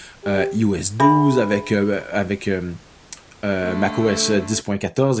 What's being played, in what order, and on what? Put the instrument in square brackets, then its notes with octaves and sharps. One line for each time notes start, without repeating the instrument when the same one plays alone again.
[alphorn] G4
[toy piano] D4 G#4 E5 B5
[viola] D3 A3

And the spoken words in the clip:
euh, iOS 12 avec euh, avec macOS 10.14,